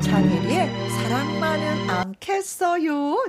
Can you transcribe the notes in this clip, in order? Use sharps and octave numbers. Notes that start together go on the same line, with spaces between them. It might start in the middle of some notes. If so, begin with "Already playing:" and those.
Already playing: D#2 D3 F#3 A#5
A#2 G3 B5
C6